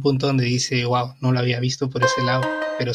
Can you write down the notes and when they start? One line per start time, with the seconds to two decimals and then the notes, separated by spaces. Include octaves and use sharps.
2.02 C5
2.43 D#4
2.62 D#5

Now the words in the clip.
punto donde dice, wow, no lo había visto por ese lado, pero